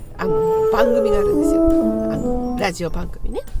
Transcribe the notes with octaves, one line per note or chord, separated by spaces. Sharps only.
A4
C#5
B4
A4
G#4
D4
E4
A3
C#4
B3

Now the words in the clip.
あの番組があるんですよ。あのラジオ番組ね。